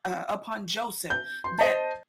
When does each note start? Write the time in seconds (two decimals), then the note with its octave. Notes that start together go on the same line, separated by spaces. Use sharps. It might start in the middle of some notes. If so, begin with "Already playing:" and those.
1.10 G6
1.44 C6
1.59 C5 D#5 A5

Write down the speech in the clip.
uh, upon Joseph that